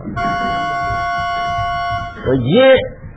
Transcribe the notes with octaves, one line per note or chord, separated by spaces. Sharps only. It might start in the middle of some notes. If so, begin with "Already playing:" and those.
F5 C#6 F#6